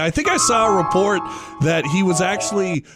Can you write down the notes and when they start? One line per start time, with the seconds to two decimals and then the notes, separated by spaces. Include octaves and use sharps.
0.25 C6 D#6
0.39 C#6 E6
0.52 A5 C#6
0.64 G#5 C6
0.78 G#5 C6
1.83 A5 C#6
2.10 D#5 F#5
2.36 C#5 E5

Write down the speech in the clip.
I think I saw a report that he was actually